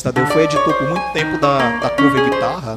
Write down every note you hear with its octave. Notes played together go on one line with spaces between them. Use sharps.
D3
D5
C#5
C5
G#5
D#3
C#5
A#3
D5
C#4
G#4
C5